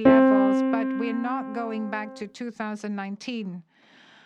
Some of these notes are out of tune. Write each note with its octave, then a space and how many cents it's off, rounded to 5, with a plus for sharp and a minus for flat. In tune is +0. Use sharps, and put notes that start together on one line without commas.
C4 +15